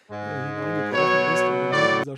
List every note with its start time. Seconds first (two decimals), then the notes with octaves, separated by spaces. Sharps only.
0.11 G#2 G#3
0.92 B2 F#3 C#5
1.72 A2 F#3 D5